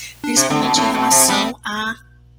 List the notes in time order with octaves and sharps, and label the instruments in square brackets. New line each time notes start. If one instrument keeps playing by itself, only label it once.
[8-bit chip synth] D4
[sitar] C3
[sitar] D3 [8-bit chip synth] C4
[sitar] B2
[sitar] A2 [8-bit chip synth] C4
[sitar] B2
C3
G3 B3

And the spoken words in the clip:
principalmente em relação à